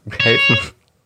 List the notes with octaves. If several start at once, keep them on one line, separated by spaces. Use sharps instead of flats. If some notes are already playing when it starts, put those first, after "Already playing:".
C#5